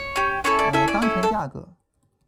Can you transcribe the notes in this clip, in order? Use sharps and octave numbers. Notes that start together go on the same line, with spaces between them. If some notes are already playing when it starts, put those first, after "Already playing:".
Already playing: C#5
C#4 G4
C#4 E4 A4 C#5
D5
C#4 E4 A4 E5
D5
C#4 E4 A4
A4